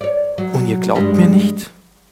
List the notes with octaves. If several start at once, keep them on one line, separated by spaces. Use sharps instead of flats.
C#5 D5
F#3
G2 G3 G#3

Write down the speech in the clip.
und ihr glaubt mir nicht.